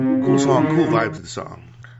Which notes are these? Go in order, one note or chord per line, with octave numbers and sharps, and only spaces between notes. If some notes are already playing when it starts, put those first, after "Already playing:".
Already playing: C3
D#4
C#3 F#4
F#4
D#3 C#4
D#4
F4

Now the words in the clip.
Cool song, cool vibe to the song.